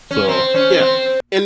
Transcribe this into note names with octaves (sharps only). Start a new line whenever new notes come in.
C#4
C4
C#4
C4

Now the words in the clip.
So Yeah. And